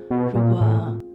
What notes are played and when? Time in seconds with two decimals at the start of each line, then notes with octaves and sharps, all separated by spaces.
0.10 B2
0.35 A#2
0.61 A2